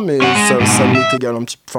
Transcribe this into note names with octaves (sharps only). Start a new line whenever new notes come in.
C#4 F#5
G#3
G#2 B2
E5